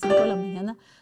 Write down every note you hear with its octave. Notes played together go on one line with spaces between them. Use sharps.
G4
D5
G4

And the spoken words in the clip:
5 de la mañana